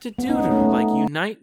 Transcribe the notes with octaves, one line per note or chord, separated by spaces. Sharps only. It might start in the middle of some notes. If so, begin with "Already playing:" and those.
B3
D#4
C#4
A3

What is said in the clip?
to do to like unite